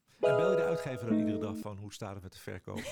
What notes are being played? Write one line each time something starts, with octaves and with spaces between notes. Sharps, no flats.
G#4 B4 D#5 E5 D#6 F6
A3 D#4